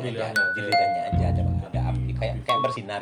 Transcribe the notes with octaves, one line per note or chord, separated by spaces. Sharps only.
F#6
F5
F1 B1 F2
B1
C#6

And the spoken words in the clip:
di lidahnya aja, aja. di ya. lidahnya aja ada ada Api, api kayak api kayak bersinar